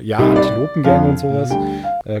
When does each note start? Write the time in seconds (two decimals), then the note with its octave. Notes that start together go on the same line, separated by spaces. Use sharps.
0.18 C2 C3 G3 D#4
0.36 D5
0.84 F2 D3 F3 F5
1.50 D2 D3 G3 G5
1.84 F5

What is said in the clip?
ja, Antilopengang und sowas. Äh,